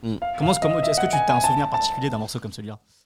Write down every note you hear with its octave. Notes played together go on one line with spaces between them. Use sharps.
F5
F5
D#5
E5
F#5
G#5
G#5
A5
A5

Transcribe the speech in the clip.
Mm. Comment, comment est-ce que tu as un souvenir particulier d'un morceau comme celui-là?